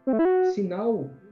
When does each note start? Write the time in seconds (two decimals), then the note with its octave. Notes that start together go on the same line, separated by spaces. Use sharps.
0.07 C4
0.13 A3
0.19 E4
0.25 F#4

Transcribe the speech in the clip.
sinal